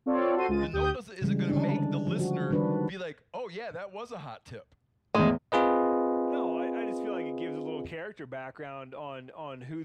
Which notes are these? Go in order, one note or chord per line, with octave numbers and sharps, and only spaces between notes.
C4 F4 A4 C#5 D5
F#4 A4 C5 C6 D#7
C#2 G#3 F4 A6 D#7
D2 G4 D#6 G6
C#3 E3 G3 G#3
D3 C#4 D4
F3
F#4
D#3 G3 D4 B4
E2 A2 G#3
C4 F4 G#4 B4 D#5